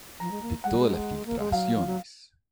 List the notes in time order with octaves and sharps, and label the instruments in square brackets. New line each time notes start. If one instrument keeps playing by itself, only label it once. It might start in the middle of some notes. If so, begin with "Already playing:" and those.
[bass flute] F3 [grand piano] A#5
[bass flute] G#3
A#3
[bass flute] G#3 [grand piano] F#5
[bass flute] F#3
G#3
A#3
G#3
[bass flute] F#3 [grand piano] F5
[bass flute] F3
F#3